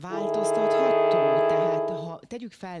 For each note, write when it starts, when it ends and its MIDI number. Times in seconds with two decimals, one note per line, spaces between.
0.11 2.19 51
0.11 2.19 64
0.11 2.19 68
0.11 2.19 69